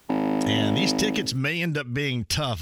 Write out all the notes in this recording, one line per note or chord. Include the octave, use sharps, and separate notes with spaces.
G#1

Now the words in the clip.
And these tickets may end up being tough.